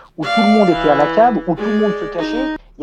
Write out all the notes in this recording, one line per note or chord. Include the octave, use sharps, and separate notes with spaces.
D5 F5
E3
G#3 D5
D#4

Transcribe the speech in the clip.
où tout le monde était à la cave, où tout le monde se cachait, il